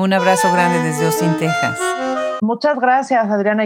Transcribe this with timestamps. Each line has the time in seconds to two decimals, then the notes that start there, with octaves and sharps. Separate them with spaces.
0.18 B4
0.38 A5
0.57 B3
0.98 A4
1.17 D#4
1.44 F5
1.79 F#4
1.97 C4
2.16 D#5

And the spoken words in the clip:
Un abrazo grande desde Austin, Texas. Muchas gracias, Adriana.